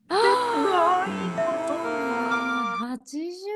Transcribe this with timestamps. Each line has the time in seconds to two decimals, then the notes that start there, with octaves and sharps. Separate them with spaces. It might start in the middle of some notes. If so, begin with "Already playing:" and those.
0.22 F2 A2 C3
1.38 E5
1.83 A#3 A#4
2.31 D6 F6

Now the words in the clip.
すごいこ Oh と my god 80